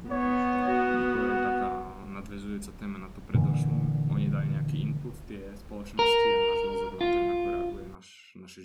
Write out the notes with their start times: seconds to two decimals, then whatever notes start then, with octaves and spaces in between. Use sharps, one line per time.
0.11 B3 C#5
0.67 F#4
3.34 A#2 D3 E3
5.99 A#4
7.01 F4